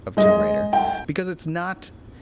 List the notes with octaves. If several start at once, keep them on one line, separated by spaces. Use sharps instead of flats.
G#3 D#5
G5